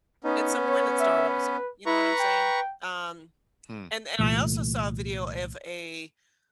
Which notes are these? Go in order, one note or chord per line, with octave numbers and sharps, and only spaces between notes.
B3 C#4 D#4
C#5
E5
B4
E4 B4 A#5 C#6
G5
C2 A#2 E3 A3